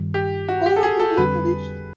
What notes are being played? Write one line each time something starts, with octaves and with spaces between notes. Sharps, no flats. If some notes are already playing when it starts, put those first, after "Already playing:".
Already playing: G2 D#3 G3
G4
F#4
G4
A4
G#4
A4
F2 D3 G3 C4 B4